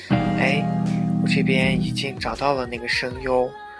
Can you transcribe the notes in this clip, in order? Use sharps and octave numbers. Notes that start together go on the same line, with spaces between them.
E2 B2 G3 D#4 D5 F5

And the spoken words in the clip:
：“哎，我这边已经找到了那个声优，